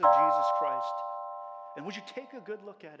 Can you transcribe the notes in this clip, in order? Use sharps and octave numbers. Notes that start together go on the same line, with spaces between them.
D5 F5 G5 A#5 C6 E6